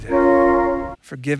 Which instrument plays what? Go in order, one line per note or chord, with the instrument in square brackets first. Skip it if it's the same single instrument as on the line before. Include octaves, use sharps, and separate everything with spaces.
[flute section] C#4 F4 A#4